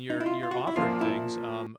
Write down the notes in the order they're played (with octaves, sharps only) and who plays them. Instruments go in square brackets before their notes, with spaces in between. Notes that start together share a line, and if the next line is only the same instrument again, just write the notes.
[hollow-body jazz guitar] D#4
E4
F4
F4
F#4
E4
[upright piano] A#2 F3 A#3 [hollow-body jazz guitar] F4
[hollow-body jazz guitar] E4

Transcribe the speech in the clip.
you're you're offered things. Um,